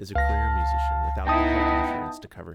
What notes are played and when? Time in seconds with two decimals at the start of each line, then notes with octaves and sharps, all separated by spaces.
0.15 C#2 F5 A5 A#6
1.27 B3 D#4 E4 G5 A5 D#6